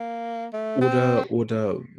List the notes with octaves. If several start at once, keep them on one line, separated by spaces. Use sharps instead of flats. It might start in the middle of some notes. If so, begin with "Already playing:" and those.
Already playing: A#3
A3
C4